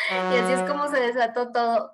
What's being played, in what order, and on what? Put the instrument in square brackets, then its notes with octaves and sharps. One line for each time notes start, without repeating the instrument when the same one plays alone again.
[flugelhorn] F#3